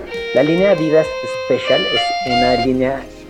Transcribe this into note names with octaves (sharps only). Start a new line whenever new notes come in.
A#4
C5
D5
F5
F5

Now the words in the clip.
La línea Adidas Special es una línea,